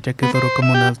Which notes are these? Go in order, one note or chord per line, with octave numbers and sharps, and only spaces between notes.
B3
C5
E5
G4